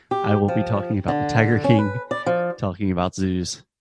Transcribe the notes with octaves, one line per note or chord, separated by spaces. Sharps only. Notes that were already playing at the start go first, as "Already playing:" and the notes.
G4
F3
D3
C#4
B4
D5
F3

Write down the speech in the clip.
I will be talking about The Tiger King, talking about zoos